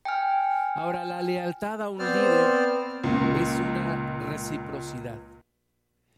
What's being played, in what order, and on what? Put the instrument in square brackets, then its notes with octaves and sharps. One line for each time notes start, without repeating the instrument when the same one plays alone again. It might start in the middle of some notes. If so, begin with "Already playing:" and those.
[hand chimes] G5 G#5 F6
[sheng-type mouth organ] B3 C4 C5 D5 F6
[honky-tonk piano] C#2 A#2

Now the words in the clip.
Ahora, la lealtad a un líder es una reciprocidad.